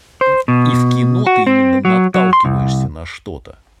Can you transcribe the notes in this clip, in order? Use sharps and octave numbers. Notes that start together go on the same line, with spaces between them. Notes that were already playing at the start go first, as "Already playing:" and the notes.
C5
B2
F#4
C4
F#3
F#3
C6
C2